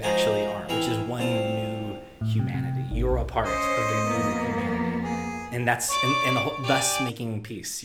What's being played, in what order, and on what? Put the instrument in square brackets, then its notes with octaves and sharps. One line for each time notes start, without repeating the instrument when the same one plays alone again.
[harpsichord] F3 G#3 D#4 F#4 C5 G#5
E3 E4 F5 G5 G#5
C2 C4 F4 A5
[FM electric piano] A2
C3
C3
G#1
B1
[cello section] C#4 C5 [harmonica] D#5
[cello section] F2 A#3 B3
[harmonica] G#4
[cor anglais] C#5 [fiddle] D5 D6
[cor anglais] G4 [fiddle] D5 G#5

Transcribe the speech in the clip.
actually are, which is one new humanity. You're a part of the new humanity. And that's and, and the whole thus making peace.